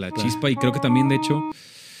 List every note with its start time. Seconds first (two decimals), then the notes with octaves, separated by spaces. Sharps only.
0.09 D#4
0.56 C#4
0.73 C#4
0.89 D4
1.05 D#4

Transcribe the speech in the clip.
La chispa. Y creo que también, de hecho,